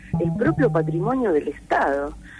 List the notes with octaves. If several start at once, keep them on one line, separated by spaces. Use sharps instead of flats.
E3
E3
G#3
D3
D#3